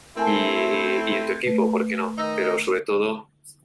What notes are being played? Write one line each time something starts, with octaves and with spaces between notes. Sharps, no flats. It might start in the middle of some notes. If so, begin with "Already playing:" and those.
A3 C4 E4 A#4 G#5 A5
A3 B4
D#3 D#4 D#5 E6